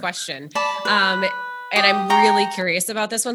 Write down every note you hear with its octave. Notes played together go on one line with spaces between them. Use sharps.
D5 A5 B5
B4
G4 D#6
G5 A#5 C#6